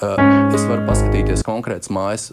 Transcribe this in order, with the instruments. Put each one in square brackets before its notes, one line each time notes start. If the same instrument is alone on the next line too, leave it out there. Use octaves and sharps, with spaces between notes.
[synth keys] G#2 [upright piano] C#4
[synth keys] G#3
G#1